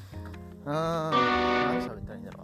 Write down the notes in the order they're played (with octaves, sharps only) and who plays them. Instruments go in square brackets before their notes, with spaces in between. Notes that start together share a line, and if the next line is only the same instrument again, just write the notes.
[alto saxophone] B3 [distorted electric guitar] D4 D#4 [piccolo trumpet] F#4 [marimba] D6